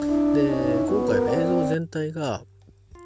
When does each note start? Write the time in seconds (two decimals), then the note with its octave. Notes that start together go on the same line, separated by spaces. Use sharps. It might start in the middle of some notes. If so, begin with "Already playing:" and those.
Already playing: D4
0.09 E4
0.48 C#4 D#4
0.69 E4
0.88 B3 F#4
1.08 A#4
1.28 C4 D5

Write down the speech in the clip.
で今回の映像全体が